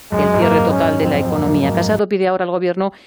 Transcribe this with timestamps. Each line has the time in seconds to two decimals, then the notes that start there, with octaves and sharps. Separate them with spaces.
0.12 F#2 G#3
0.34 G#2
0.42 A#3
0.57 G#2
0.72 C#4
0.79 F#2
1.02 F2 C4
1.24 F2
1.31 A#3
1.47 F#2
1.62 A#3
1.69 G#2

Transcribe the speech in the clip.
el cierre total de la economía. Casado pide ahora al Gobierno